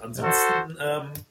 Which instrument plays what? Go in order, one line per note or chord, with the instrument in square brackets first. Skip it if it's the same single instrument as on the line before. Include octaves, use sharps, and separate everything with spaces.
[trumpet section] F#4 A4 C5